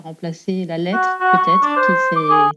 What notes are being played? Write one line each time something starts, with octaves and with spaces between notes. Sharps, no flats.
F#4
F#4
C#6
D4
C5
D6
G#4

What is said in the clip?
remplacé la lettre peut-être qui s'est